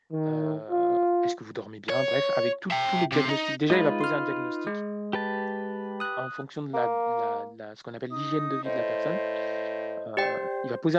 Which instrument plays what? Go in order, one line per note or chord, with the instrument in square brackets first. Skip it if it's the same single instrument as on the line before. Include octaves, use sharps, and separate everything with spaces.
[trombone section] D#3
F4
[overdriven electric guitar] C#5
E5 G5
C3 C4
D#4
[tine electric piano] G#3 [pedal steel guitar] D#4 F4 B4
[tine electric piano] C6 F6
G#3
[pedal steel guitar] G4 B4 A5
[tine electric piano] D#6 F#6
[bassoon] A#3
[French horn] D#4 [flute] D#6
[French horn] A2 [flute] C5 [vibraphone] D#5
[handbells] G4 D5 G5 [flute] C5